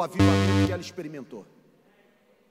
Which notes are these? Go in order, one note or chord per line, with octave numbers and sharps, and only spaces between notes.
G2